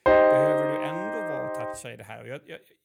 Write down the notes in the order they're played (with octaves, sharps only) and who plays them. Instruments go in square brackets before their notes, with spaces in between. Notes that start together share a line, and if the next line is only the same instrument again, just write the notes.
[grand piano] D#4 G4 C5